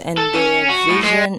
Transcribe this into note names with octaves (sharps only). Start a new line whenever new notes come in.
A4
C#4
F#4
A2
G#3